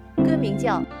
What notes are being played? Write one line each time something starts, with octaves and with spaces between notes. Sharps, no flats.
D3 G3 C4 E4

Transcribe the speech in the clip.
歌名叫